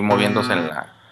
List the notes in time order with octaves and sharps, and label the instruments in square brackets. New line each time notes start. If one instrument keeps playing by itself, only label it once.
[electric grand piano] B2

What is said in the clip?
moviéndose en la